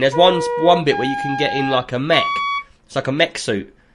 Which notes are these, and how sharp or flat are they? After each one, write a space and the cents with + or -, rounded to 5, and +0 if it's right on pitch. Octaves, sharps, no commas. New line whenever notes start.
B4 -45
G#5 -40
C#6 +30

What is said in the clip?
There's one one bit where you can get in like a mech, it's like a mech suit,